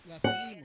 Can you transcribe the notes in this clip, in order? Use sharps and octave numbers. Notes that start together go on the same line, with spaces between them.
F#5